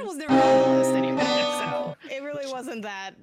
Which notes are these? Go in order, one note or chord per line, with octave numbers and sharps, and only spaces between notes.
C3 D#4 E4
B3 D4